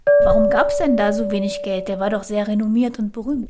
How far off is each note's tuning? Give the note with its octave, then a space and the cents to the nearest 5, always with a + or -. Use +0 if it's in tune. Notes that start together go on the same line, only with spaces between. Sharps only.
D5 -25